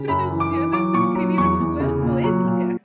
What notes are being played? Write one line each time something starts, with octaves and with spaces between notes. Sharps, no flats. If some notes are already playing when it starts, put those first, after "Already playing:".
Already playing: C#3
F#2 B5
E3
D6
E3
F#3 D6
A#2 C#6
F#3
E2 C#6
E2
C#3
A#2
F#3
A#2